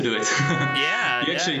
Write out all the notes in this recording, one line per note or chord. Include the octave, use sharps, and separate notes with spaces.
F#4